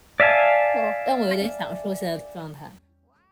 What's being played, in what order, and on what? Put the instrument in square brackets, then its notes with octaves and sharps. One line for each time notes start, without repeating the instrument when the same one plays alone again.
[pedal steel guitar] D5 E5 F5 G#5 A5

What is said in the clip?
哦，但我有点享受现在的状态。